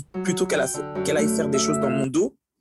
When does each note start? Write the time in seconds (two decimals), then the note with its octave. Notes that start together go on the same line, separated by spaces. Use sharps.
0.14 F#3
0.26 F#3
0.53 G5
0.74 D3
0.95 F#2
1.17 A3
1.54 E5
1.81 F4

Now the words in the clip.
plutôt qu'elle aille faire des choses dans mon dos